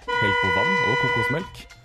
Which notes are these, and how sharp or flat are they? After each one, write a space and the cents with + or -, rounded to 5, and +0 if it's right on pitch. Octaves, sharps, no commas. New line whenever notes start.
B4 -35 B5 +20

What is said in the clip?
hell på vann og kokosmelk,